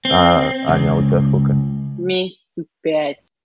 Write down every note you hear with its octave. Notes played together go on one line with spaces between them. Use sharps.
C4
C#2